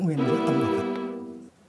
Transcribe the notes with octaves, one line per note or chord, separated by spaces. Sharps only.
G3 A#3 B3 E4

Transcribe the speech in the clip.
nguyên giữa tâm và vật